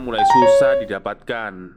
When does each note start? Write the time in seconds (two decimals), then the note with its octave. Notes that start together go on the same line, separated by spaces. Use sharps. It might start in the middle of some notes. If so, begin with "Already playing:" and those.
0.18 G5
0.30 A#5
0.42 C#5